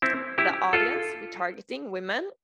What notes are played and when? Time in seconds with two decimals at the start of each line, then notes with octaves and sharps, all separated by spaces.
0.02 C4 E4
0.38 E4 G4
0.73 F4 A4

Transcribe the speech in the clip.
the audience we're targeting, women.